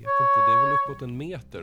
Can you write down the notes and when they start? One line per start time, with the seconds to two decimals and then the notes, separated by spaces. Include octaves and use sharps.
0.06 C#5